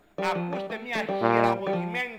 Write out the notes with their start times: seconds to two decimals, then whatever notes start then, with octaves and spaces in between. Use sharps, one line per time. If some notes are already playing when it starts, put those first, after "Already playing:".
0.18 G3
0.35 F3
0.53 G3
0.70 A3
0.95 A3
1.09 G3
1.22 A#2
1.67 G3
1.73 F3